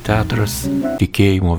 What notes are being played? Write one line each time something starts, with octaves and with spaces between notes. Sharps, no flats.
G1 C2 F2 D#4 A6
B2 G#3 A#5 F#6
C2
C#3 F#3 G3 C#4
C4 D4 E4 C5 E5 F#5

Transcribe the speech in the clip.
teatras tikėjimo